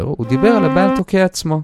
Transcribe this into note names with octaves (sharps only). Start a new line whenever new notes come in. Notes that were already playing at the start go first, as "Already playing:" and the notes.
C4